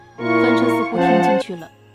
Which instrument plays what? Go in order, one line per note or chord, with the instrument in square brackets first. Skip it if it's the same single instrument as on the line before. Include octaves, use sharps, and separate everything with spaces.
[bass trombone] A#2 [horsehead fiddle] E4 A#4 [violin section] F4 C#6
[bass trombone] F3 [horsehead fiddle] C#4 A5 [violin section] C5 F#5